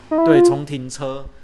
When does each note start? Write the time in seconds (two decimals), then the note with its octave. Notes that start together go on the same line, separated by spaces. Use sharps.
0.11 D#4
0.18 E4
0.35 F4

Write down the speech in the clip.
对从停车